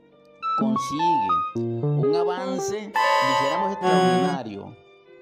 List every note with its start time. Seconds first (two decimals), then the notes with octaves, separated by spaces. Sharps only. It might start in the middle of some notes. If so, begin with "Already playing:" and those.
0.43 E6
0.61 A3
0.76 C#6
0.99 A5
1.29 D#6
1.55 A#2
1.83 D3
2.03 G#4
2.37 C4
2.58 G4
2.96 C5 C#5 D#5 A5 B5
3.83 F3 F#3 F#5 G#6